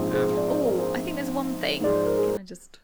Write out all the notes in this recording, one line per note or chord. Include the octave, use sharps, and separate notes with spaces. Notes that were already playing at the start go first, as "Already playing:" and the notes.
Already playing: A#1 G#2 F3 C4
G#4 C5
D5
C5
A#4
G#4 C5
G#2 F3 G#3 D5
C5
A#4
G#4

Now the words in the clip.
Um, Oh, I think there's one thing. Can I just?